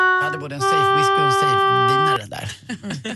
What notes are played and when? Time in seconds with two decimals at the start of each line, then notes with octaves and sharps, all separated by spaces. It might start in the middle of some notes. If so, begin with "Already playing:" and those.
Already playing: F#4
0.61 G4